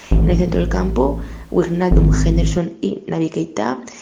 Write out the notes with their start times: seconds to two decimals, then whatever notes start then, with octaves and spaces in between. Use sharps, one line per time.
0.11 A1
1.91 G#1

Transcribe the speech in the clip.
En el centro del campo, Wijnaldum, Henderson y Navi Keita.